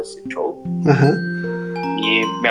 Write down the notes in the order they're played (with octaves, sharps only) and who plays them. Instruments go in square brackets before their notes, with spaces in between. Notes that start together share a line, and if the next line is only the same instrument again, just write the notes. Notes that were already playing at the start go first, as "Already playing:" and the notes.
Already playing: [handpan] G4
C4
F3
[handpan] F4 [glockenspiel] G6
[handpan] A#4
[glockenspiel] G#5
[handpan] C#4 [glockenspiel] A#5
[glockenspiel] C6
[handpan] G3 [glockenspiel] C6